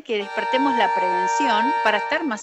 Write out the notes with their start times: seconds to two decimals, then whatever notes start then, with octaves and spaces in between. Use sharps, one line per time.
0.20 A#4 D5 G5 A5 A#5